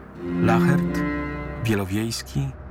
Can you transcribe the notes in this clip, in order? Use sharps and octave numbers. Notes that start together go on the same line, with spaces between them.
F2 F3
D3